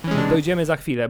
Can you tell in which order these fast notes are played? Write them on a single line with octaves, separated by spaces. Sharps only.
E3 C#4 G#3 C3 D4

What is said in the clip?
dojdziemy za chwilę.